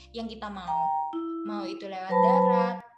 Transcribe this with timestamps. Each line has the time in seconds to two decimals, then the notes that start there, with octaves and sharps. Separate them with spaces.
0.67 G5 A#5
1.13 E4
2.09 F#3 B4 C5 A5 B5